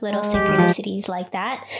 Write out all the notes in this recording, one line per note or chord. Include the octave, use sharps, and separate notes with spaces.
G#3
F3 G4
D#3
F3 G#3